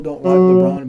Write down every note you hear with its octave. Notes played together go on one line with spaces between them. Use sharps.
F#3